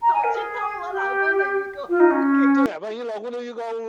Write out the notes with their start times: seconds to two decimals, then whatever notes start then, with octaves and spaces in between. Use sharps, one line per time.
0.01 A#5
0.13 G#5
0.23 A#4
0.34 G#4
0.90 G4
1.88 F4
1.99 D#4
2.10 C#4